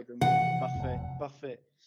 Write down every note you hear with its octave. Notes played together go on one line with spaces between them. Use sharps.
C3 E3 F3 F#5
F1 E2